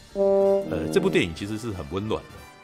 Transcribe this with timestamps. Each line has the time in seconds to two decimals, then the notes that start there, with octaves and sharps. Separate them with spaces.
0.16 G3
0.63 D#2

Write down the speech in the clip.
呃，这部电影其实是很温暖的。